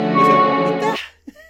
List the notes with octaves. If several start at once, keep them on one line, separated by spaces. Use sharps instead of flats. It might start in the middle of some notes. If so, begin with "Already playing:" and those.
Already playing: D3 F3 A3 C#4 F#4
C#6